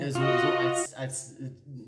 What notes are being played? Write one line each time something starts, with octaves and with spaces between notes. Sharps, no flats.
F4 F#4 D#5